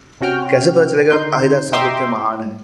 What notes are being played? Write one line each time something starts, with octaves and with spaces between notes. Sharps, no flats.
C3 C#4 F#4 G5 F6
D3 D#4 C6 G6
D#5 E5 G5 A#5 C6 D6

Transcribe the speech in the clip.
कैसे पता चलेगा हरिदास ठाकुर इतने महान है?